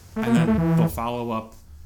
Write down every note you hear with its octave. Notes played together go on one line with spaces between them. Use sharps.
A3
A#3
E3
A3
E3